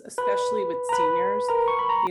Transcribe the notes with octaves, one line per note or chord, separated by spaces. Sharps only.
B4 B5
A#5
B4 B5
A#4 A#5
C#6
B5
A#5